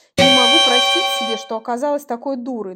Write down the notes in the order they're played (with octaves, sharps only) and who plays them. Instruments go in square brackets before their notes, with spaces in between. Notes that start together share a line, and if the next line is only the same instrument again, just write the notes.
[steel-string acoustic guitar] C#5 [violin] G5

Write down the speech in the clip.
не могу простить себе, что оказалась такой дурой.